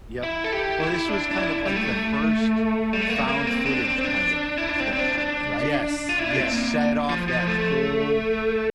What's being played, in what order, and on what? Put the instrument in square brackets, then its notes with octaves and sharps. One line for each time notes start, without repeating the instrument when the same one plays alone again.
[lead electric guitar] E4
A4
G4
E4
D4
D4
E4
G3
A3
G3
A3
A#3
A#3
C4
D4
C4
C4
D4
E4
D4
C4
C4
D4
D4
F4
E4
D4
C4
A#3
F3
F3
A3